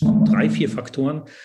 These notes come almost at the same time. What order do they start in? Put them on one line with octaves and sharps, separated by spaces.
D#3 A3 G#3